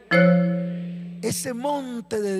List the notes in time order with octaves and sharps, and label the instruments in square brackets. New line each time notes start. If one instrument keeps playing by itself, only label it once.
[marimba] F3 E4 C5 C#5 E6 F#6